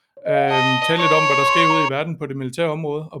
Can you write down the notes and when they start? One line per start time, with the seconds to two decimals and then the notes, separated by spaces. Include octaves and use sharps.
0.17 C#5
0.25 D#5
0.34 F5
0.41 F#5
0.50 D#5 A5
0.98 C#5
1.46 C6
1.58 C#6
1.70 A#5